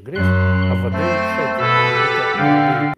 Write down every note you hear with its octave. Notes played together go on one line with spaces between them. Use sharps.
F#2 C6 F#6
A3 C4 C5
B2 A4 B4 E6
G4 F#5
D3 F5 G5